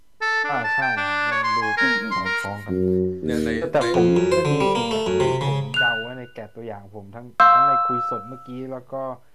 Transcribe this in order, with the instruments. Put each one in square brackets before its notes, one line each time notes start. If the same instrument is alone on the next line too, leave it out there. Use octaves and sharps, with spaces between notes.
[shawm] A4
D4
A5
G5
D4
C#5
C6
G#5
A#4
C6
A#4
[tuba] F#2
D#2
[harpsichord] F4
F2
F#2
C5
D3
G3
A#3
A3
F#2
C3
C#3
[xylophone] F#6 F7
[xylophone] F5 C6 G6 [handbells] E6